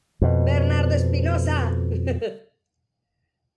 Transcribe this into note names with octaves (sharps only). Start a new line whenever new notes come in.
F2 B2